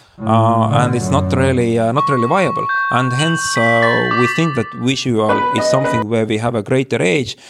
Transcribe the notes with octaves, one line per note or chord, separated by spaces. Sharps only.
A2
D3
F#2
C#6
G6
F#7
B6
A6
D6
B4
D#5
B4